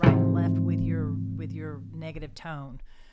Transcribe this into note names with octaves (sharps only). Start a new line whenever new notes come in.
G#2 C3 E3 F3